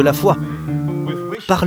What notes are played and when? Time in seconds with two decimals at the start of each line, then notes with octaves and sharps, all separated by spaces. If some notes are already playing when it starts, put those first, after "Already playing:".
Already playing: D#2 A#3
0.09 D3
0.29 D#2
0.49 D#2
0.68 D3
0.88 F3
1.07 F3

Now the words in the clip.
la foi, par